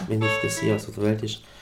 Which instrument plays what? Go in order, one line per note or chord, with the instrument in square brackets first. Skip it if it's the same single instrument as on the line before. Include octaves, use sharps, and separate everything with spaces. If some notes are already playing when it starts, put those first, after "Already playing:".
[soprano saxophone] A4 [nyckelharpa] C#5
[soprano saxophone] E4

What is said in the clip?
Wenn ich das sehe, was auf der Welt ist.